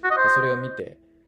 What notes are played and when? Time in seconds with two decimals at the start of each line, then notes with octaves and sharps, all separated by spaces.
0.04 F#4
0.10 D#5
0.17 C5